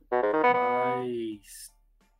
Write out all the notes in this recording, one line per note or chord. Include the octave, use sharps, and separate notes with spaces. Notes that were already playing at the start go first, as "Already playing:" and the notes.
B2
G#2
D#3
B3
B3